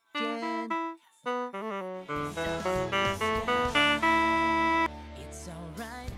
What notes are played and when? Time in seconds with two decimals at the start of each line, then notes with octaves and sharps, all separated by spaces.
0.14 D4
0.42 E4
0.70 E4
1.26 B3
1.53 G3
1.61 A3
1.71 G3
1.81 F#3
2.08 D3
2.36 E3
2.65 F#3
2.92 G3
3.20 A3
3.48 B3
3.75 D4
4.03 E4